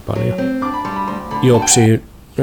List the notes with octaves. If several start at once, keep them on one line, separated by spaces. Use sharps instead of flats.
F#3
C4
D4 D6
B5
G3 C6
B5
D2 C6
D3 B5
F#4 A5
G5
F#5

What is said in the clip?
paljon. Jobsi